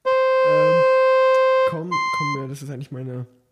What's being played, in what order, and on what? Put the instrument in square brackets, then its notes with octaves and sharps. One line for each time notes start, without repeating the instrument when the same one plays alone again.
[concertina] C5
C6